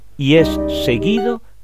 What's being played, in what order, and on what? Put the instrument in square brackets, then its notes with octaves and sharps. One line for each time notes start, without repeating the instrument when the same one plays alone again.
[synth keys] C#2 G3 D#4 [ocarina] D#5
[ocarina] D5
G4
[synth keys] F#5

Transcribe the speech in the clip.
y es seguido